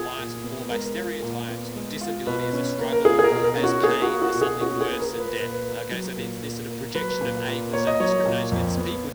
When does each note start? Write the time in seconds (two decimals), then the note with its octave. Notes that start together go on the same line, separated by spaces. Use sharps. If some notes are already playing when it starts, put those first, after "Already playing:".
Already playing: F4 G#4
0.18 A#2
0.44 B3
0.70 G#3 A#4
0.97 F4
1.22 A#2
1.49 B3
1.75 G#3
2.01 F4
2.27 B2 B4
2.53 C#4
2.79 A#3
2.93 A#4
3.05 F4 G#4
3.19 G#4
3.24 A#4
3.31 B2
3.44 A#4
3.57 C#4
3.64 F#4
3.84 A#3 G#4
4.02 F#4
4.09 F4
4.22 F#4
4.35 B2
4.42 G#4
4.61 C#4 F#4
4.81 G#4
4.87 A#3 B4
5.00 A#4
5.13 F4
5.20 B4
5.38 A#2 B4
5.65 A#3
5.91 F#3
6.17 A#2
6.43 A#2
6.69 A#3
6.95 F#3 B4
7.21 A#2
7.48 A#2
7.73 A#3 C#5
7.87 D#5
8.00 F#3 C#5
8.26 A#2
8.52 F2
8.78 B3